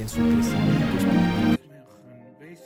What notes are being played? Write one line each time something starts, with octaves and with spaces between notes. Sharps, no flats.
D#2 D#3 A#3 C#5
F2 D#3 G#3 C4 F5
G2 G3 A#3 C#4 D#5
G#2 F3 A#3 D#4 G5